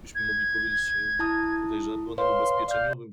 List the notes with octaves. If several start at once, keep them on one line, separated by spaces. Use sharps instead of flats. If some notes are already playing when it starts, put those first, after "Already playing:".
G#6
E4 A5 D#6
B4 C#5 F5 C6
D5 F5 G6